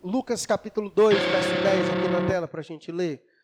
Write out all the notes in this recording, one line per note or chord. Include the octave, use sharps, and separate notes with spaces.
F#3 E4 C5 C#5